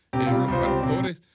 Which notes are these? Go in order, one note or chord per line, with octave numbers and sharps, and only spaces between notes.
C3 G4
G3 F4
C#2 C5
C4 G4
C3